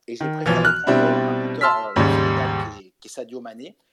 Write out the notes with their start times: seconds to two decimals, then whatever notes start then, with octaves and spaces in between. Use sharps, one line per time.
0.20 D#3
0.46 B1 E3 F3
0.65 F6 F#6
0.87 B2 G3 C4 D4 E4
1.61 A5 C6 E6 F6 B6
1.96 D#2 G#2 C#3 G3 G#3